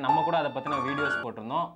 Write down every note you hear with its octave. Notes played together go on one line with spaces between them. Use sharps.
A5
D6
C#6
G#6
F6
F#6